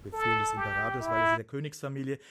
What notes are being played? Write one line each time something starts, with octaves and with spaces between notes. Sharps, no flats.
A4
G4
E4